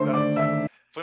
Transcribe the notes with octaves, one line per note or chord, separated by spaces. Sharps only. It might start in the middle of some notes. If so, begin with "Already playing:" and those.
Already playing: D3 A3 C5 C6
D5 D6
E5 E6